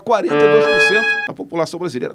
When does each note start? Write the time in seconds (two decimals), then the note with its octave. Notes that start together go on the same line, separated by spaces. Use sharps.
0.29 D3
0.66 G#5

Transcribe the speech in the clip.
42% da população brasileira.